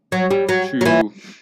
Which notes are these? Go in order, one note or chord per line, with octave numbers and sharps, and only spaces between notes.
F#3
G3
F#3
F#3
E3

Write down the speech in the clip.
20,